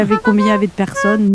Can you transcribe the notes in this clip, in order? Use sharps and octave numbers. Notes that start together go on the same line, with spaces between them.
A4
B4
C5
C#5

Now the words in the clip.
avait combien il y avait de personnes?